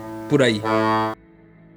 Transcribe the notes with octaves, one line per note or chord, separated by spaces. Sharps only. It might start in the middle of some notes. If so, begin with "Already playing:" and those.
Already playing: A2
A2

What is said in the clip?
por aí.